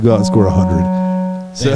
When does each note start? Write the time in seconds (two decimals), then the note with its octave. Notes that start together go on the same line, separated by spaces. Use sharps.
0.10 F#3